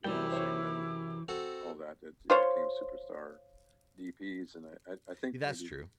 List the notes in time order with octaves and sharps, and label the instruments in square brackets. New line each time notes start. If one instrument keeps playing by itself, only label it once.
[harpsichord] F#2 C3 [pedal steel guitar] E3 G5 [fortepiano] G3 [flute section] E4 D6
[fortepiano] C5 C#5
[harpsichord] C4 F#4 A4
[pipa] F4 C5 C#5